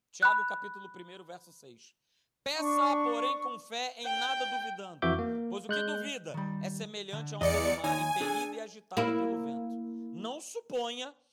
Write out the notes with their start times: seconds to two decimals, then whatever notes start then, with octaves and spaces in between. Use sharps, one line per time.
0.23 B5 F#6
2.56 D4 C#6
4.05 G5 G6
5.02 F2 E3 F#4 E5 D6 G6
5.19 A#3
5.69 G#3 F#6 G6
6.34 D#3 G3
7.13 D3
7.41 E2 D5 D#5 C#7
7.84 D#2 D#4 C#5 G#5
8.20 D4 G#4 A4
8.97 A#3 E4